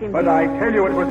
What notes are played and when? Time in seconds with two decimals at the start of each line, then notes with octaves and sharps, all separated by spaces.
0.19 C#4
0.85 C#4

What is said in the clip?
him. But I tell you, it was